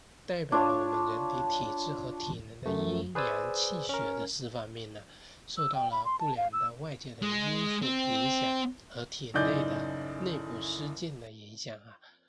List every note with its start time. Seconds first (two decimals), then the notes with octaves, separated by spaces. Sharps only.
0.52 D4 F4 C#5
2.66 F#2 A3
3.15 G#4 B4 C5 D5 G#5 E6
3.89 C#4 A#4
5.57 E6
5.75 G5
5.92 B5
6.05 C6
6.20 A5
6.37 F5
6.53 E6
7.23 G#3
7.83 C4
9.34 F#2 A2 C#3 D#4 D5 G6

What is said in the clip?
代表了我们人体体质和体能的阴阳气血的四方面呢，受到了不良的外界的因素影响和体内的内部失禁的影响啊，